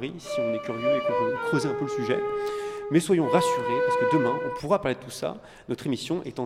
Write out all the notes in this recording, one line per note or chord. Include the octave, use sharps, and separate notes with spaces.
D5
D5
B4
A#4
G#4
B4
B4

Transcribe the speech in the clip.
Si on est curieux et qu'on veut creuser un peu le sujet. Mais soyons rassurés, parce que demain, on pourra parler de tout ça, notre émission étant